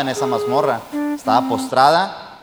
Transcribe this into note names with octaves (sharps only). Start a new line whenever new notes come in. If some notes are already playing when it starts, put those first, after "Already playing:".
G#4
D4
C4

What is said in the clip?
en esa mazmorra, estaba postrada